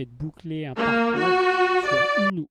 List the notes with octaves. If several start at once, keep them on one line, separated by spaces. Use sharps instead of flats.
A#3
F#4
D5